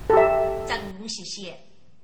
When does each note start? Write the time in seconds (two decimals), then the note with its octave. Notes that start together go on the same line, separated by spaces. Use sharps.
0.10 A4
0.13 G4
0.17 E5